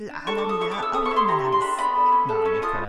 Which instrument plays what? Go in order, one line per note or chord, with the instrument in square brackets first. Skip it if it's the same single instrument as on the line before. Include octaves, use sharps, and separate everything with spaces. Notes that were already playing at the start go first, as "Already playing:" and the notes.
[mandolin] D4
A4 C#6
D6
A4 D#6
E4 C#6
D6
B3 E6
A4 D#6
C#6
E4
C6
G4 A#5
D4
C6
D4 B5
B3 B5
A4
C#4
A4
C#4
F4 D#6